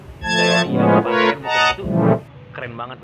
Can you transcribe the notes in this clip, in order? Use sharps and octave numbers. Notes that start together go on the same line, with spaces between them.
F3 A3 A5 G#6
A2 C#3 F3 G#3 B3 C#4
A3 F4 A#4 B4 C#5
D#5 F#5 A5 A#5
A#2 C#3 E3 F3 G3 A3